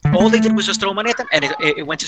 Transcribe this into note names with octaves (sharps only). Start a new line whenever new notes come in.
D3
G#3
A3